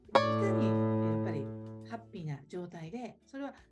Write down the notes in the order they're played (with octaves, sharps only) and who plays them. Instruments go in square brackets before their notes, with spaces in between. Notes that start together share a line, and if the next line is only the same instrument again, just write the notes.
[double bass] A2 [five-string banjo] C#5 D5